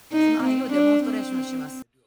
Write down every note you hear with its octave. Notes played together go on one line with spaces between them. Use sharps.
D#4
C4
D4
C4